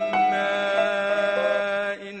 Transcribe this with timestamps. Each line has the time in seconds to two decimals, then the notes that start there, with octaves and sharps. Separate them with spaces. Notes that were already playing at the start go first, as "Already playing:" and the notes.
Already playing: E5
0.13 F#5
0.78 E5
1.10 D#5
1.36 C5
1.42 D#5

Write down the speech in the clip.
ماء